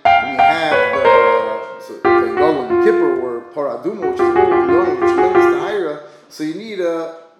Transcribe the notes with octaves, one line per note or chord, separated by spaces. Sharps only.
F5 G5
F5 G5
B4 C#5
C#5
A#4 C5
F4 G4
F#4
F4
F#4
F4 G4
F#4 G#4
F4 G4
F4
F#4
F4 G4
F#4 G#4
F4 G4